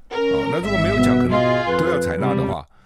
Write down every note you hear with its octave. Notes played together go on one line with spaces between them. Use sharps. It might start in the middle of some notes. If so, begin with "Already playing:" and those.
C#4 A#4
G#1 E5
B2 B3
F4 G#4 D#5
F2 B4
C#2 C3 G3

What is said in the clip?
啊。那如果没有讲，可能都要采纳的话，